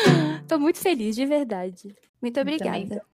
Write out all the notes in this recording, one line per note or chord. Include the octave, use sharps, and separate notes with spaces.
D3 F3 B3 F#4 C#5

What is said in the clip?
Tô muito feliz, de verdade. Muito Eu também obrigada.